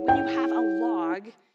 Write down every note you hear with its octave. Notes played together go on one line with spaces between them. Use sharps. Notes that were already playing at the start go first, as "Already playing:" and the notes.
Already playing: E4 G#4 C#5 F#5
G5
E4 G#4 C#5 F#5